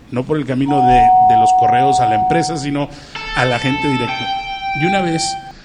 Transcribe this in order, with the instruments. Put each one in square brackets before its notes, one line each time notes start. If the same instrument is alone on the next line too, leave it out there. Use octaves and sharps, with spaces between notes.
[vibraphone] F#5 A#5
[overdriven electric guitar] A4
G5